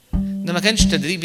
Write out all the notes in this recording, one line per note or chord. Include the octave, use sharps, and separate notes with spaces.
G3
G3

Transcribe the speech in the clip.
ده ما كانش تدريب